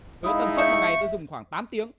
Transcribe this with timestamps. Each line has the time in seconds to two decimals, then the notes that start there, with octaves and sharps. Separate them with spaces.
0.24 G#3 D#4 E4 F5 B5 D#6
0.58 E5 F5 C#6 G6